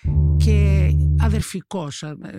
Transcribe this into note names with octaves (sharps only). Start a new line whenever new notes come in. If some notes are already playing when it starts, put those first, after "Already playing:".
D#2 D3